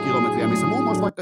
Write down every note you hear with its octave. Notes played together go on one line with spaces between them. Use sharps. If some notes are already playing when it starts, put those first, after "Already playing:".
Already playing: A2 F#3 A3 D4 G#4
A2 F#3 A3 D4 G#4
A2 F#3 A3 D4